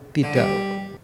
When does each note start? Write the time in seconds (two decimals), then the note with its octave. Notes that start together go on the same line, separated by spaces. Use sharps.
0.23 D3
0.35 G3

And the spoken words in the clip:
tidak